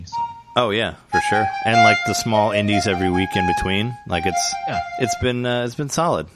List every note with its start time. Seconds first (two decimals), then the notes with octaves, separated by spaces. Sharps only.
0.13 A#5
1.12 G#5
1.32 G5
1.52 G5
1.72 F5
2.33 D#5
2.52 D#5
2.72 F5
2.92 G5
3.12 G#5
3.32 G#5
4.12 G5
4.31 F5
4.52 G5
4.72 F5
4.91 F5
5.04 F5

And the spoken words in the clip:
So Oh yeah, for sure. And like the small indies every week in between, like it's Yeah. it's been uh, it's been solid.